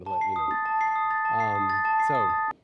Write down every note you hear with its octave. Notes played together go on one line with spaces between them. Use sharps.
A5
C7
D#6
A6
A5
C7
D#6
A6
A5
C7
D#6
A6
A5
C7
D#6
A6